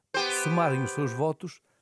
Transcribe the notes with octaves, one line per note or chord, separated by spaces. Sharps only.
B3 G4 C5